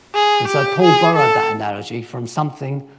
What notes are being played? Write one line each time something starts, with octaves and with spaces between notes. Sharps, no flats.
G#4
G4
G#4
A4